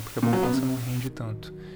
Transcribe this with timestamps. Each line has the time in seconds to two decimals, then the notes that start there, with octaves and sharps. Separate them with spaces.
0.23 A#2
0.33 F#3
0.43 B3
0.53 C3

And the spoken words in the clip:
Porque a poupança não rende tanto.